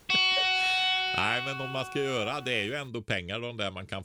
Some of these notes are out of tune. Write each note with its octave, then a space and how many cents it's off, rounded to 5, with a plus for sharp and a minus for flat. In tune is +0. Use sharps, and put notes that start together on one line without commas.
F#4 +15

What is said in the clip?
Nej, men om man ska göra, det är ju ändå pengar de där man kan